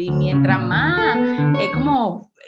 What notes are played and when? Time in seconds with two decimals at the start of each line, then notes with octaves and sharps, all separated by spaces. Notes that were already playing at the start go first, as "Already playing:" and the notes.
0.08 D2
0.32 C#3
0.48 A#2
0.72 D#2
0.97 A4
1.14 B3
1.38 D3
1.54 C#5
1.73 D#2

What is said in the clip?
Y mientras más, es como,